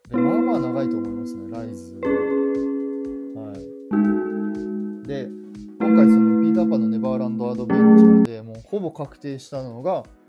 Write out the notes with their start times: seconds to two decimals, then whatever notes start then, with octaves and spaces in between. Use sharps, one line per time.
0.14 B3 E4 B4
2.03 C#4 G#4 B4
3.91 G#3 D#4 F#4
5.80 A3 E4 B4
7.70 F#3 A3 C#4 G#4